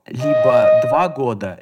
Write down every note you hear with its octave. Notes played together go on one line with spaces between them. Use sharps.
D#5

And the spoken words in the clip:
либо 2 года,